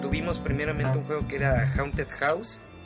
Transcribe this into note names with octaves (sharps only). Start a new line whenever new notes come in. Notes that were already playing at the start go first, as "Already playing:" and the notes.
Already playing: D3 F#3 B3
A2
A#2
B2
B2
B2
C3
A#2
C3
C3
C#3
D3
D#3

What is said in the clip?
Tuvimos primeramente un juego que era Haunted House,